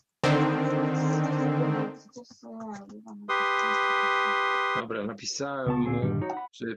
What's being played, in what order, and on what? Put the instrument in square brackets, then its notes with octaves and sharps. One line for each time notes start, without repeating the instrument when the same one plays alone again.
[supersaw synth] D3 D#3 C4
[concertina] G4 B4 C6 D#6
[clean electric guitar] C#2 B3 A5
D2 A#2 C4 G#4
G2 A#2 D3 D#3 G3
D#4 F#4 C#5 A#5
F#5 B5